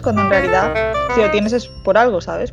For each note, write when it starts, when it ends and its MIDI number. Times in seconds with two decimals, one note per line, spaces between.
0.16 0.28 67
0.32 0.45 61
0.47 0.61 69
0.61 0.73 51
0.75 0.93 57
0.94 1.05 74
1.09 1.19 59
1.23 1.35 63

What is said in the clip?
Cuando en realidad si lo tienes es por algo, ¿sabes?